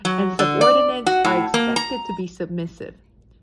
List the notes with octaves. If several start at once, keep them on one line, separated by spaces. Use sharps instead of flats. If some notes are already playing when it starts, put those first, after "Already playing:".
F#3
D3
D5
F#4
A2
A#3
A#5